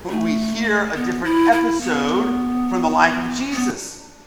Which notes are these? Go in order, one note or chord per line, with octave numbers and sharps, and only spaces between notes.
A3
B3
E4
E4
B3
B3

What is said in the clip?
we hear a different episode from the life of Jesus.